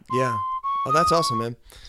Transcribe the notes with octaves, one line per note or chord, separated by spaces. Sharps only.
C6
C#6
D#6
C#6